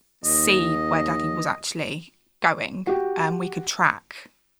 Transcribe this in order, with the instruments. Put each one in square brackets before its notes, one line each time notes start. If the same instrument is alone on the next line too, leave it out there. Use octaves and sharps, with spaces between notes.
[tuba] D#2 [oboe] D#5
[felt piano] F#4 G4